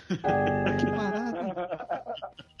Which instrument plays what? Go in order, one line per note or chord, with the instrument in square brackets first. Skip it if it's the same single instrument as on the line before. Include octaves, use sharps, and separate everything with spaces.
[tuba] G1 [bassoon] G#4 [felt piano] D5 F#5 G5